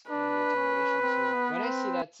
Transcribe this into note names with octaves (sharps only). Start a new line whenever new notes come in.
D4 B4
C#4
C4
B3
C4